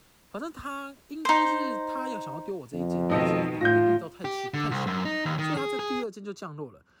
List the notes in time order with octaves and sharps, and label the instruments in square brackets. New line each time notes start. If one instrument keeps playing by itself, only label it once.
[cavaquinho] D#4 C5
[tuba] F2
[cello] B2 D#3 [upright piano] D#4 A4 D#5
[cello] A2 [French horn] F4 [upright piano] G6 A#6
[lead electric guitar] G4
D3
C2
F#2
D#4
D#2
D#3
G#4
G#4